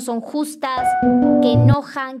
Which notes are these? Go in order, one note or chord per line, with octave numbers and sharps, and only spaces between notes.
F#5
B3
D4
A#2